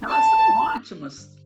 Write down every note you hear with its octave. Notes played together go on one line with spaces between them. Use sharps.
A5